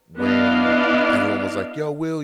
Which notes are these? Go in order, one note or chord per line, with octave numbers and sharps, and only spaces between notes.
B3 D4 E4 D5 D#5 F5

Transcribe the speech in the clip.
when everyone was like, "Yo, Will,